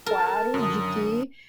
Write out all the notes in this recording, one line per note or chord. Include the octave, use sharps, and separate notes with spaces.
A#4 A5
F#2 D3 F#3 D#6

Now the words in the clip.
claro de que